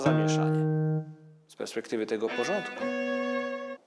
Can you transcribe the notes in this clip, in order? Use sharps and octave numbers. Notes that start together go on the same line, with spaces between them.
D#3
B3
B3 C#5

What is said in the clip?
zamieszanie z perspektywy tego porządku.